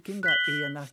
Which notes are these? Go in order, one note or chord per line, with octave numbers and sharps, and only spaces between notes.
F#6 B6 F#7 G7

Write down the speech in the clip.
Kinder eher nach